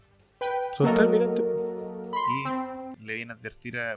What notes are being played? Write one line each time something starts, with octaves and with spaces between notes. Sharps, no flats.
B4 G5
F#3 A#3 F#4 A4 A#4 D#5
B5 C6
C4